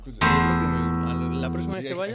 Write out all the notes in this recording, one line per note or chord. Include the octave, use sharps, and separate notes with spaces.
E2 A3 C5